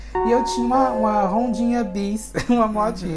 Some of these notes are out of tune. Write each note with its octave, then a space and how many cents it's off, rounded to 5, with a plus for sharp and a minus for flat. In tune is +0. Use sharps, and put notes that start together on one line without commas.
F#4 +0 A#5 -20
C5 -5 D#5 +0 A5 -30